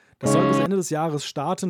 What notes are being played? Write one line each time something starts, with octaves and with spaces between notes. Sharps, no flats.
C#3 G#3 C#4 D#4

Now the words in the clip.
Das soll bis Ende des Jahres starten.